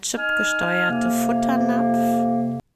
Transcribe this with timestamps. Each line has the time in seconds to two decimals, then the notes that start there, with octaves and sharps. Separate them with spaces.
0.17 D#4 G#5 F6
0.89 F2 C3 A#3